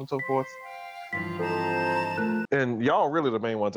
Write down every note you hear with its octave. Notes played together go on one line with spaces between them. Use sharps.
C5 B6
F5 G5
G2 E3 F3 F4 B6
C4 F4 A4 C5 D#5 A5 A#5
A3 F4 A#4 F#6